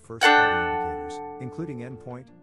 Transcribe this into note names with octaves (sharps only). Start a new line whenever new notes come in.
D4 A4 F#5 G5